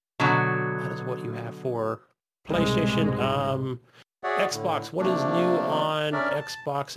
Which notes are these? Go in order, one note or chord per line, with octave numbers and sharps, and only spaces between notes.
B2 D3 F#3
C2 G#2 B2 G#3
F#4 G#4 C#5 D5 E5 F#5
A2 D3
C3 F3 A3 A#3 D4
C#4 D4 A#4 D5 E5
A5